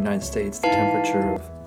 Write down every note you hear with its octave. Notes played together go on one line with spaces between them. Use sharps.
D#4 E4 B4 F5 A5 C7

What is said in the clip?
United States, the temperature of